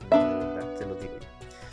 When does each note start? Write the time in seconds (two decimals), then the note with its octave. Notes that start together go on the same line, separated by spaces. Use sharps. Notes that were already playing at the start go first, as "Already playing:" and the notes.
0.12 B3 D4 E5